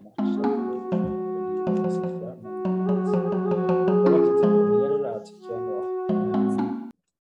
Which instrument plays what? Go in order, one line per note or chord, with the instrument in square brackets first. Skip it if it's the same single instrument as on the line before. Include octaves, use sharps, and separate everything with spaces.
[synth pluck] G#3 C4 [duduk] F4
[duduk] G#4
[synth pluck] A#3 C#4
[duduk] F#4
F#4
[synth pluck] F3 G#3 [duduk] F#4
[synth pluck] F3 G#3
F3
F3
[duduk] F#4
[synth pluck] F#3
[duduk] F#4
[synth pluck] F#3 [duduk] G#4
[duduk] F#4
G#4
[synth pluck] F3 [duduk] F#4
[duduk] G#4
[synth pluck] F#3 [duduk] F#4
[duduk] G#4
[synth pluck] F3 [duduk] F#4
[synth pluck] F3
[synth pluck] F#3 [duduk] G#4
[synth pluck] C#4 F4
F3 G#3
[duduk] F#4
[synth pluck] F3 G#3
G#3 C4
A#3 C#4